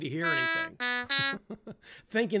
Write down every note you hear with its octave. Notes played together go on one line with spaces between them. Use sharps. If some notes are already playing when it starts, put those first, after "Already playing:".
E4
B3
C#4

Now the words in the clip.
to hear anything. Thinking